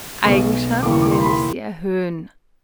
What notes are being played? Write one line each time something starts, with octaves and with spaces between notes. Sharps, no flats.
B1 B2 G#3 C#6
D#2 C#3 E3 G3 D6
C#6
D6
C6
B5
C6